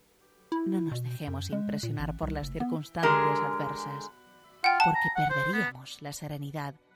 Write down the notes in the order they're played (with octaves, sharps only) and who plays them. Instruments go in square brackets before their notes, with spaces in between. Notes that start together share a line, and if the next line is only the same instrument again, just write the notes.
[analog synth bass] E4
B2
F#2
G#3
A#2
A1
C2
F#1
B3
[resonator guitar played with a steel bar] D3 G#3 G4 G#4 A#4
[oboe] F4 [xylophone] F#5 G5
[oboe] F#5 [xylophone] A5
[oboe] A#5
F#5
C5
B3